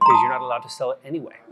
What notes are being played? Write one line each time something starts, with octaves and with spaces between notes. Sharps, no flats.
A5 A#5 C6 D#6